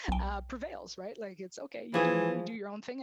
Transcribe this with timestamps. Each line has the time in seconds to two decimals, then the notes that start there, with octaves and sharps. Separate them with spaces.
0.08 B1 G5
1.94 E3 F3 G#4